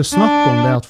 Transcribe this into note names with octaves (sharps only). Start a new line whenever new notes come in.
D4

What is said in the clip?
jo snakke om det at